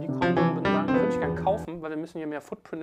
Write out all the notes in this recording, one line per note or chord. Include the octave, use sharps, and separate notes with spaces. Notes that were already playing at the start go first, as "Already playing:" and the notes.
Already playing: D3 D4
C3
F3
E3 F3
G2 G3
C4
F3 B3
E2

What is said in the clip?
die kommen würden, würden sagen, würde ich gerne kaufen, weil wir müssen hier mehr Footprint